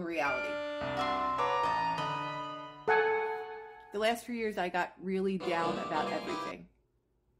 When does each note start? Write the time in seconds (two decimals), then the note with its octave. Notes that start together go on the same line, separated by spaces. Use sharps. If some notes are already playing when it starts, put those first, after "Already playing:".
0.25 D4 F6 D7
0.81 C2
0.97 F#4 E5 C6
1.38 B4 C#5 A5 A#5 D6
1.63 A1 D#5 A5
1.98 D3 D#5 B5
2.88 A4 F#5 G#5 A5
5.40 E3 F#3 G#3 F4
5.60 D#3 F3 G3 A#3 B3 D4
5.73 G4 E5
5.94 E3 G3 A#3 C4 F4
6.07 A#4 G#5 C6
6.27 D#4 E4 G4 B4 D#5